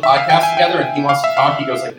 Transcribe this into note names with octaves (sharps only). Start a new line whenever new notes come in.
E5
F5
G5
G#5
G5
F5
E5
F5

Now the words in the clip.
podcast together and he wants to talk, he goes like